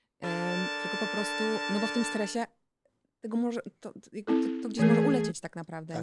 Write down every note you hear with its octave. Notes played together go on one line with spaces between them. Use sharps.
D3 D4 A#4 A5
C4 E4 A4
E3 A3 G#4 A#4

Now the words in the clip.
yy, tylko po prostu, no bo w tym stresie tego może, to, jakby to, to, gdzieś może ulecieć tak naprawdę, tak.